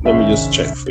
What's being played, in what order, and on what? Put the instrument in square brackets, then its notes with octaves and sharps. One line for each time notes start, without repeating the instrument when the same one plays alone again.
[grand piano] G#2 D#3 G#3 C#4 E5